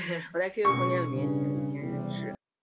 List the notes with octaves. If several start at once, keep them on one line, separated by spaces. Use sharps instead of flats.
C#2 B2 C#6
G2 C#3
E2 C3 G3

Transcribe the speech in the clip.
我在 QQ 空间里面写了一篇日志，